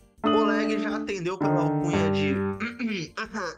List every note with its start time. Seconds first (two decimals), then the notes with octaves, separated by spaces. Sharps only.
0.24 A3 D4 D#6 F#7
1.41 D3 D#3 D#4
1.93 G2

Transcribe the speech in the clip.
Oleg já atendeu pela alcunha de